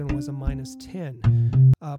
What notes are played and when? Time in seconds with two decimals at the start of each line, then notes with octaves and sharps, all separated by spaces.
0.09 D4
0.47 C4
1.24 A#2
1.53 C3